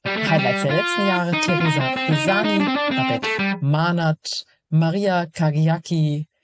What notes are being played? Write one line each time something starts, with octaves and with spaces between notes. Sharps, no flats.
G3
A3
G3
G3
F4
D#4
F4
F4
D#4
C4
C4
D#4
F4
D#4
D4
C4
D4
C4
A3
G3